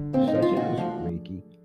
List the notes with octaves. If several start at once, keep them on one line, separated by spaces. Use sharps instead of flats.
A#2 C4
D#4
F3
F4
A#2 F#4
F3